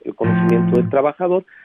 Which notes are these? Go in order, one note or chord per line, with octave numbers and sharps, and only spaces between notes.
A2 F3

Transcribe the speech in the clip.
el conocimiento del trabajador,